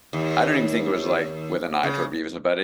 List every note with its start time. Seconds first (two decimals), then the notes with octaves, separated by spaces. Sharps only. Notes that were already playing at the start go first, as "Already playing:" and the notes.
0.13 D#2
1.83 C#3